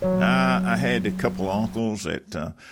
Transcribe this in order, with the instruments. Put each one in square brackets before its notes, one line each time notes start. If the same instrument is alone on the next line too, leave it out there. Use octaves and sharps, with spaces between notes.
[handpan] F#3 C#5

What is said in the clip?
I, I had a couple uncles that uh,